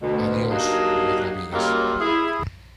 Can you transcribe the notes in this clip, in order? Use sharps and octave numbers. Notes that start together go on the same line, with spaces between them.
D2 B2
F#3 A#3 D4 D#4 G4 G#4
C#3 F#3 G3 A#3 D#4 F4
E4 G#4